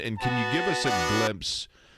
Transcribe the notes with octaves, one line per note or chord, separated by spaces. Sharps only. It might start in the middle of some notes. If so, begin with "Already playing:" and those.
B3 F#4 A5
B3 D4 F#4 F#5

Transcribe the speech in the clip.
And can you give us a glimpse